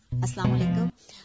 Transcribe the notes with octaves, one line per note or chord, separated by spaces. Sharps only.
B2
B2 G#3
F3